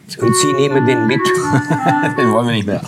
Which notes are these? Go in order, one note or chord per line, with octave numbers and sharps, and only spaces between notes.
F#4
D4
E4
F#4
D4
D4
C4
D4
F#4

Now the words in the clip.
und Sie nehmen den mit. den wollen wir nicht mehr.